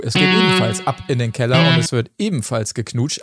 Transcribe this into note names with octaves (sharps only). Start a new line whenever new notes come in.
F#3
E3